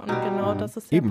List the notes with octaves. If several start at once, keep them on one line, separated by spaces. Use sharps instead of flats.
B2 G3 D#4